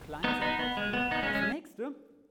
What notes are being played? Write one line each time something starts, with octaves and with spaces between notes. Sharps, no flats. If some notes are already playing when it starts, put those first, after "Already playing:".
B3 D#4
B3 D#4
B3
G#3
B3
B3 D#4
G#3 C#4
G#3 C#4